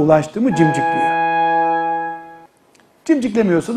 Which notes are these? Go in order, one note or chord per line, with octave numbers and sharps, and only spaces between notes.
E3 G#5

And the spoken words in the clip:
ulaştı mı cimcikliyor. Cimciklemiyorsa